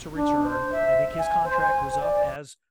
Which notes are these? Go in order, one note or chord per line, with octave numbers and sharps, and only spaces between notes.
D4
C5
E5
G#5
C5
G#5
D5